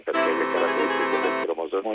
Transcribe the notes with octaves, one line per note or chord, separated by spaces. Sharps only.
C3 E3 A3 E4
F#4
G#4
A#4
G#4
G#4
G4
F#4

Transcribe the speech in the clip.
perché le caratteristiche del cromosomo